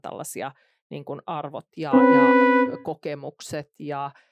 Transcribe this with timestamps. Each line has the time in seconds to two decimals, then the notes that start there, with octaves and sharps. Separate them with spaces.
1.93 C4 C#4 B4